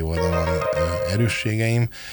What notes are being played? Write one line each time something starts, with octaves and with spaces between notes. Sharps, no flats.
A#4 C#5
C5 D#5
A#4 C#5
C5 D#5
C5 D#5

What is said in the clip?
oldalon erősségeim,